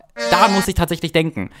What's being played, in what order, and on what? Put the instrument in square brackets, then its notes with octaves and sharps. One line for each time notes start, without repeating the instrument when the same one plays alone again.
[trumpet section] A#3 [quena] D5
[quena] G#5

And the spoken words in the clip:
daran musste ich tatsächlich denken.